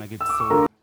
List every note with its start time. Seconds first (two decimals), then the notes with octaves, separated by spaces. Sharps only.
0.21 E6
0.29 D6
0.40 C#6
0.50 D3 A3 D4 F4 A#4 A#5